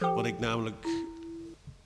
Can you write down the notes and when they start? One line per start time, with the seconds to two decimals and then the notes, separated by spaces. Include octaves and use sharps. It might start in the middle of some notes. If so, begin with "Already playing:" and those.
0.01 F3 G4 A4 D5 G5
0.85 E4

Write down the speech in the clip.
Wat ik namelijk.